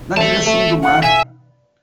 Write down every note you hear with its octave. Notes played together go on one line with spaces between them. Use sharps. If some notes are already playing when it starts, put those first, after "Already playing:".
A3 C4 E5 A5
A3
F4 C#5 F#5
E5 G#5